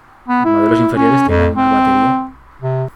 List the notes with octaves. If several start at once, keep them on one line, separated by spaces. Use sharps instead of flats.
B3
E4
C#4
F2
C4
C3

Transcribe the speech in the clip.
modelos inferiores tengan más batería